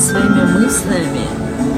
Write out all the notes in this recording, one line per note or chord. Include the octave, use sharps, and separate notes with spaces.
G6
C4 F6